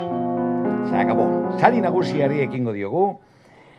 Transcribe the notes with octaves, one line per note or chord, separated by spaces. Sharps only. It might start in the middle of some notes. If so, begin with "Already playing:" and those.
Already playing: F3 F#4
B2
B3
G#3
F3 B3
G#3
F#3 B3
B2
C#3
G#3